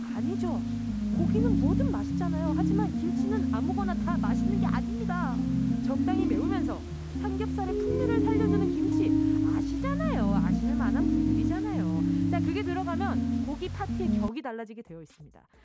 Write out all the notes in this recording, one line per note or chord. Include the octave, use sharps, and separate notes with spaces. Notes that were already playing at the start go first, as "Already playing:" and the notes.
Already playing: A#3
C4
G#2 D#3
A#3
G#1
G#2 D#3
A#1 G#3
G#3
G#2 F3 A#3
C4
A#1 C#4
G#2 F3
D#2
C#3 F3
D#2
D#4
C#3 F3
A#3
F2
A#3
D#3 C4
C4
F2
D#3
A#1 G#3
A#3
A#2 F3
C4
A#1 A#3
A#2 F3
C2
C3 F3
C2 C4
C4
C3 F3
G#3
G#1 A#3
C4
F#2 D#3 C#4
D#4
G#1 F4
F#2 D#3
D#2
D#3
D#2 C4
D#3
G#1
G#4
F#4
F#2 C#3 F3 F4
D#4
G#1 C#4
D#4
F#2 C#3 F3 F4
F4
G#1 C#4
D#4
G#2 D#3
D#4
G#1 C#4
G#2 D#3
A#1
A#2 F3
A#1 A#3
G#3
A#2 F3
C4
A#1 A#3
A#3
C4
G#2 D#3
C#4
A#1 D#4
G#2 D#3
G#1
G#2 F3
G#1 C#4
G#2 F3
F2
D#3
F2 A#3
C4
D#3 A#3
G#1
F#2 C#3
G#1 A#3
G#3